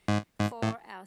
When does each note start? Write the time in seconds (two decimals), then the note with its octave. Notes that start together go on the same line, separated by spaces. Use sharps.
0.08 G#2
0.40 G#2
0.63 A2